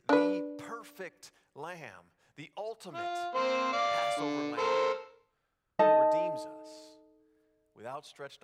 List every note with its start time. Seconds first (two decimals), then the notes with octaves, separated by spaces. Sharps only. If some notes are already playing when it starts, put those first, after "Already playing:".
0.09 D4 B4
2.93 F4
3.34 A#3 C4 C5
3.73 D5 F5 D6
4.17 D3
4.58 A4 A#4 C5
5.79 D#4 A4 D#5 A5